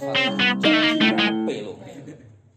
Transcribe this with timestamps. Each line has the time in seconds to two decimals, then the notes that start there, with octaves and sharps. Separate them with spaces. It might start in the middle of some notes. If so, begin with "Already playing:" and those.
Already playing: C#3 C#4
0.15 C4
0.27 C2
0.40 B3
0.65 A#3 D#4
0.74 A3
0.83 A#3
1.01 A2 A3
1.19 G#3